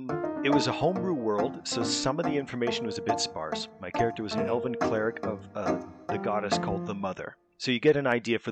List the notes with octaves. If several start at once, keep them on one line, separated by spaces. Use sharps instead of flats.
D3 F4
D#4
D4
A3 D4 D#4 A4
A#2
F3 C4
C4
A#2 D4
F3 C4
A3 A#3
D4 F4
A3
D4 F4
A3
G2 A#3
F3 C4 D#4 G4
G2
F3 C4 D#4 G4
F3 G3
F3 A3 D4 F4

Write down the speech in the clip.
it was a homebrew world, so some of the information was a bit sparse. My character was an Mhm. elven cleric of uh, the goddess called the Mother, so you get an idea for